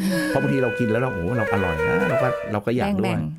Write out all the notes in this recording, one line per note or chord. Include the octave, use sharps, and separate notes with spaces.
C#5
B4
B4
C#5
A#4
B4
A#4
B4
E5
D5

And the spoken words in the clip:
เพราะบางทีเรากินแล้วเราโอ้โหเราอร่อยอะเราก็เราก็อยากด้วยแบ่ง